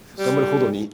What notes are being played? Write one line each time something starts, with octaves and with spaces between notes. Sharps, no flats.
G3